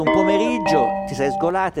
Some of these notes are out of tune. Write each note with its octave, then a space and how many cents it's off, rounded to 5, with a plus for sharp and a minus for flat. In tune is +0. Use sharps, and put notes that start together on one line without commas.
D#4 +40 D#5 +0 A#5 +0
G3 +0 D5 +0 G5 +0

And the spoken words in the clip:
un pomeriggio, ti sei sgolato,